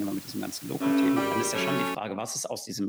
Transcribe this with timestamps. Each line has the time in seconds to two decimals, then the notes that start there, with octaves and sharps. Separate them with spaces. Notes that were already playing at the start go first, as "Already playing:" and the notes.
0.80 G2 A3 C#4
1.16 G#1 G3
1.55 F#3 A3 C#4